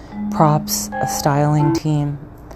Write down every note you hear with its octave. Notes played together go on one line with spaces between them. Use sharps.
G#3
C5 G5 G#5 G#6
G#2 C3 E4 A5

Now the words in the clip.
props, a styling team,